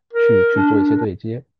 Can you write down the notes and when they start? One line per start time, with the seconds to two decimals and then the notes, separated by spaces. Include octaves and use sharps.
0.13 A#4
0.55 D4